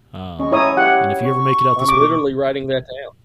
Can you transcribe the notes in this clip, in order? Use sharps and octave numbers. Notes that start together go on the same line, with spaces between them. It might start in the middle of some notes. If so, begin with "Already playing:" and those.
C#4 D#5 C#6
E4 C#5 A#5 D#6
E4 G4 C#5 F#5
C#6
D6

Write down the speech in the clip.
Um, And if you ever make it out this way, I'm literally writing that down.